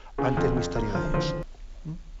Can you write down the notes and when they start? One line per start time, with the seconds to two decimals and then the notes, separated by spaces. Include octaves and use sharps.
0.18 C#3
0.37 F2
0.56 F2
0.76 A#3
0.95 F3
1.14 F3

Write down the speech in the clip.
ante el misterio de Dios.